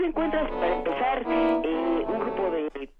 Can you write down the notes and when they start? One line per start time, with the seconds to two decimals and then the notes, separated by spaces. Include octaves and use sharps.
0.13 G#3
0.46 C#3 F3 F#3 B3 D4 A4
0.84 C#3 C#4
1.23 B2 A#3 B3 D4 E4
1.69 F#3 A3 C4 E4
2.01 G2 C3 D#3 F#3 A3